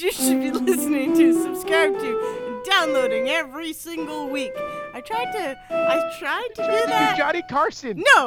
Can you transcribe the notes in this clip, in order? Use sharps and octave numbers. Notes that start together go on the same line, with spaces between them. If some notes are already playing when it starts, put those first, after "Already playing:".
C4
B3
D4
E4
F#4
G4
A4
B4
C5
B4
C5
D5
F#5
E5
E5
F#5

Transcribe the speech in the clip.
you should be listening to, subscribe to, and downloading every single week. I tried to, I tried to tried do to that. do Johnny Carson. No,